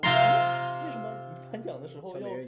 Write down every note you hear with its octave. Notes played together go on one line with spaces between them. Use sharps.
C3 F4 A#5 C6